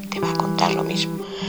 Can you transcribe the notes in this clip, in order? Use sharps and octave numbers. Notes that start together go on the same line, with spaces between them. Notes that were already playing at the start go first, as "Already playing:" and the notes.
E3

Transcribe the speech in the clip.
Te va a contar lo mismo